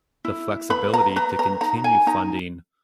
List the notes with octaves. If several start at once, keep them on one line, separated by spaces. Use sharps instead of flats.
E4
B4 B5
A#5
B4 A#5
A#5
D#4 A#5
G#5
D#4 A#5